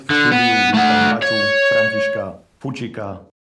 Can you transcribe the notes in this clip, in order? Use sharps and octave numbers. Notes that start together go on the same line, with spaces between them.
D3
B3
A3 F#5
C#5